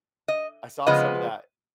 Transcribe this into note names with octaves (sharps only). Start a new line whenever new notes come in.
D#5
C#3 F3 G#3 B3 D#5